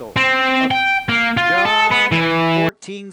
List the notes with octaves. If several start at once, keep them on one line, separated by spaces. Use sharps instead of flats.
C4
G5
A#3
F4
A4
B3
E3